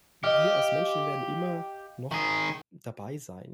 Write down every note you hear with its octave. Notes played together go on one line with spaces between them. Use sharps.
G4 D#5 F5
D#3 G#4